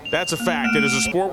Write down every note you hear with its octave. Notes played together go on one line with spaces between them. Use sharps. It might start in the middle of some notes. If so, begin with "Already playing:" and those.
F7
A#3
A3 F6 D7 E7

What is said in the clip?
That's a fact. It is a sport